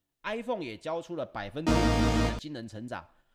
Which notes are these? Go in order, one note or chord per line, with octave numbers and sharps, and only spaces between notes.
A1 A#3 D#4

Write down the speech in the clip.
，iPhone 也交出了百分之五十的惊人成长，